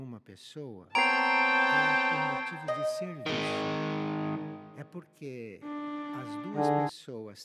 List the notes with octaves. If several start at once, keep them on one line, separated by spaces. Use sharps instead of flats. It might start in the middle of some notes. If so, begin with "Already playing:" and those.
B3 C4 C#5 G5 A5 A#5 C7 D7
D#5
D#3 G#3
D4
D3 D#4 G#4